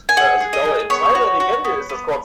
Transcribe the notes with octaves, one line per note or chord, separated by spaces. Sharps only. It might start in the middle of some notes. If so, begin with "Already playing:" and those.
G#5
G#4 F#5
G#4
D#5
G#4
B3 C#5
F#4
F#4
B3
B3